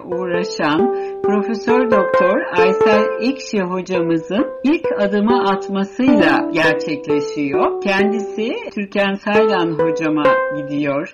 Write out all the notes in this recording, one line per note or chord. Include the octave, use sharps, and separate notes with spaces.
B4
A4
G4
G4
A4
C5
C5
A4
A4
C5
B4
C5
B4
G4
D4
E4
B4
A4
F#4
G4
A4
B4
C5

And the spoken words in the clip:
uğraşan Profesör Doktor Aysel Ekşi hocamızın ilk adımı atmasıyla gerçekleşiyor. Kendisi Türkan Saylan hocama gidiyor.